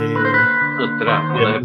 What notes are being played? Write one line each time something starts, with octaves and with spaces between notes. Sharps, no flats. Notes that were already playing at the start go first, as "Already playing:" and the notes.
Already playing: D3
A#3 B4
C5
A#3 B4
D3
A#3
D#3 C5
B3
C#5